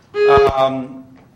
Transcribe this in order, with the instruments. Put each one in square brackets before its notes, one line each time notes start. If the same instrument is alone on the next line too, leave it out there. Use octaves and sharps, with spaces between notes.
[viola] G#4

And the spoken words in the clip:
um,